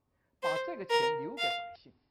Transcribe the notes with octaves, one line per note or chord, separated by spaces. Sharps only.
C5
A#4
F5